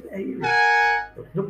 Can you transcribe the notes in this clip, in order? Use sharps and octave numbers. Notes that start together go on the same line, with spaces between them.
A#4 F#5 G#5